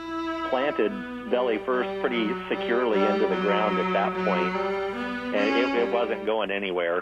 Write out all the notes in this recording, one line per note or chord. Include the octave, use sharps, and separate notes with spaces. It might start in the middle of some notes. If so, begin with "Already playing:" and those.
Already playing: E4
B3
G3
G3
F#3
G3
G3
F#3
F#3
G3
B3
C#4
G3